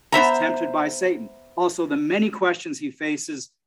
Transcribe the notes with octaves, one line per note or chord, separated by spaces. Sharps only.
B3 C5 E5 A#5